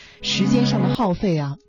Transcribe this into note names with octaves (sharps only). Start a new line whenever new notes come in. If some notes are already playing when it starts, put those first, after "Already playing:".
C#3 G#3 B3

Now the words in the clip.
时间上的耗费啊。